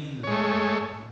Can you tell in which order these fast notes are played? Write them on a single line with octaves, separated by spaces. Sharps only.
C#5 G#3 A3